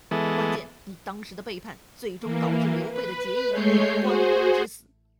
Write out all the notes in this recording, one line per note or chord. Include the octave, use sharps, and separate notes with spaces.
E3 G#3 B3 A4
E3 A#3
B4
G#3 A3 C#5 G6 C7
F#4 G#4 C5